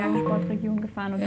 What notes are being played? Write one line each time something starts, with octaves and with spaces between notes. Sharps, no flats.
D#4
D#3
F3